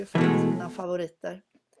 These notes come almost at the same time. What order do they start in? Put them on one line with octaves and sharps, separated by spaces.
E3 B2 A3 G#3